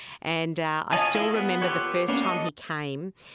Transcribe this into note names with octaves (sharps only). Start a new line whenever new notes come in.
F4 C#5 D#5 G#5 A5
E4 F4 G#4 A#4
B3
F4 G4 A4 B4 C#5
A#3 B3 C#4 D4
A4 D#5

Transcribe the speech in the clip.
And uh, I still remember the first time he came,